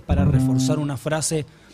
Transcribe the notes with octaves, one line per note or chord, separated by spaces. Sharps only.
F2
F#2
D3
C3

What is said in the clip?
para reforzar una frase